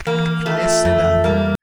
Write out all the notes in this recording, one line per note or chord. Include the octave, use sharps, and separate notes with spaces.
E3 A#3
A3 F4
F2 A3
G3 A#3